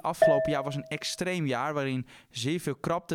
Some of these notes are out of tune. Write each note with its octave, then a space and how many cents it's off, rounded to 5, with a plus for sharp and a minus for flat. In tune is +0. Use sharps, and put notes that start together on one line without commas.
E5 -45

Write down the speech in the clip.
Afgelopen jaar was een extreem jaar waarin zeer veel krapte.